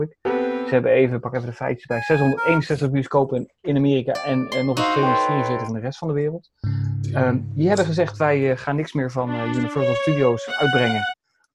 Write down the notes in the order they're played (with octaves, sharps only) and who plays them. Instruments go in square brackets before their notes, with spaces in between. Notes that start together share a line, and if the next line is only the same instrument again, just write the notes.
[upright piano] B3 G4 A4 [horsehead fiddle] C4 B4
[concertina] G#5
A#4
[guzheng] D5
C6
[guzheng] D#4 F#4 [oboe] C5 [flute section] F5 E6
[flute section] A4 B4 C#5 [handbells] G5 C6
[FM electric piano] G#2 C#3
[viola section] D4
C#5
F#5